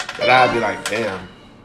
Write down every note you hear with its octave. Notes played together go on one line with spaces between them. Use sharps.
D5
D#5
C5
C#4
A#4